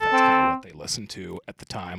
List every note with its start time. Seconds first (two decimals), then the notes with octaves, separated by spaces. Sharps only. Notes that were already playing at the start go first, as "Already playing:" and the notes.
Already playing: A4
0.13 C4